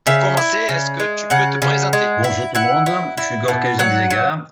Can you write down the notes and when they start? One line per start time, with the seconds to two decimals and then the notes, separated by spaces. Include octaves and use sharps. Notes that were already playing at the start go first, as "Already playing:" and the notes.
0.07 C#3 E5
0.37 E4
0.69 C#3
1.00 G#3
1.30 C#3 F#5
1.62 C#3
1.93 G#3
2.24 E4
2.55 E4 F#5
2.86 E4
3.17 E4
3.48 B2
3.79 F#3 F#5
4.10 F#3